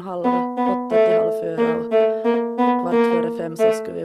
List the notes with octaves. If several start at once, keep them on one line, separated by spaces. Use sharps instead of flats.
B3
B3
A3
A#3
A3
A#3
B3
A#3
A3